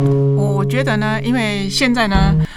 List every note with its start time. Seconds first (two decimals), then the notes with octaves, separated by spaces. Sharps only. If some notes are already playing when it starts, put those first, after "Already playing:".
Already playing: C#3
2.15 D#3